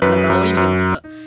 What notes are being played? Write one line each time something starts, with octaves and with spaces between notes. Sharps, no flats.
F#2 B4
F#2
F#2